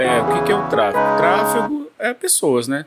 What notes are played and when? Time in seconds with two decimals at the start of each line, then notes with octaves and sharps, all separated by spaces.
0.04 E2 C#3 E3 F#4
0.28 G#4
0.49 F#4
0.72 G#4
0.94 C#3 G#3 D#4 B4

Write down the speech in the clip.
É, o que, é o tráfego? Tráfego é pessoas, né?